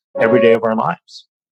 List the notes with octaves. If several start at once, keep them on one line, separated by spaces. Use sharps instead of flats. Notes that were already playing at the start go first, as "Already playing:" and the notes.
G#2 F#3 C#4 E4 C#5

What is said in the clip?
every day of our lives?